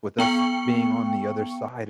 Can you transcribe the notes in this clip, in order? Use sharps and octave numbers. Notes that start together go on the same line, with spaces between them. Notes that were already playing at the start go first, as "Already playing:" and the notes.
B3 G5 C#6 C#7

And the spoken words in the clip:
with us being on the other side.